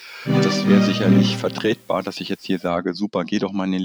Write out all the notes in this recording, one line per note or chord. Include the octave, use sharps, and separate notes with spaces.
C3 D#3 G3 B3 D5
A#2 G3 A#3 D#5
A#2 G3 C4